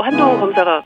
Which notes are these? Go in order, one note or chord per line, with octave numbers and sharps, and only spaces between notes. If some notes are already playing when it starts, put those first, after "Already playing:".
C#3 E3 G#3 B3 G#5
G#5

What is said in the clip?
한동훈 검사가